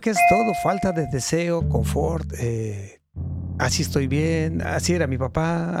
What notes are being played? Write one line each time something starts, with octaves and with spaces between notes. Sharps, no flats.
F5 C7 D#7
D#2 D3 G3
F2 C#3 F3